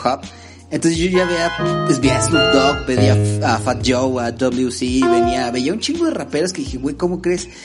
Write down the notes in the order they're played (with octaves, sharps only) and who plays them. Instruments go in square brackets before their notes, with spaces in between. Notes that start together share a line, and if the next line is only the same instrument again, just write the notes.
[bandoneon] B4 G#5 C6
[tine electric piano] D#3 G#3 F4 [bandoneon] D#5
[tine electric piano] G#2 C3 [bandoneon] E4 A4
[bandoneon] F2 G#4 [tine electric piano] A4 E5 [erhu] F6
[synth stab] G#2
F4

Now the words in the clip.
hop entonces yo ya veía, pues veía a Snoop Dogg, veía a Fat Joe, a WC, venía, veía un chingo de raperos que dije, güey, ¿cómo crees?